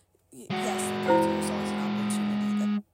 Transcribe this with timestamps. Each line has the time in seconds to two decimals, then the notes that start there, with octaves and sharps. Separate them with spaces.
0.51 G#3 F#4
1.06 E4 C5 F#5